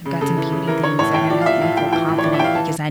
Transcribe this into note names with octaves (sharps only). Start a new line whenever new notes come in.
C#3
C#3 A4
E3
C#3
E3 A#4
E3 C#5
A2 C#5
A2 G5
F3 D5
F5
F3 E5
A2 F5
F3 G5
E3 G5
A2
C#5
E3 D5
E5
E3 G5
F5
E3 A5